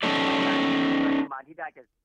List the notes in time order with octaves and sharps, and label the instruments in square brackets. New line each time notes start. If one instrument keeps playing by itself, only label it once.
[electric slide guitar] C#4 D#4 A4 D5